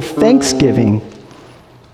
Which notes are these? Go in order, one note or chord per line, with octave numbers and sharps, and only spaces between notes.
D3
C#3
C3